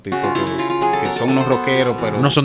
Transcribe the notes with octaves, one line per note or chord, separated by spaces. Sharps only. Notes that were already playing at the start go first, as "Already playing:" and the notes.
C#3 F#4
F4
C#3 E4
E4
C#3 F4
F4
F#3 G#4
A4
B3 A#4
A4
B3 A4
C5
B3
B2
E3